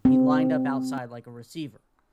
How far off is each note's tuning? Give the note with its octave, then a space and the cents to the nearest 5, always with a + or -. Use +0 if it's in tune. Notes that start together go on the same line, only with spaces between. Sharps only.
C4 -15